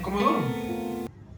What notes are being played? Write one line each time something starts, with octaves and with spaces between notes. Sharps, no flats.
A3 B3 A#4
C4
F4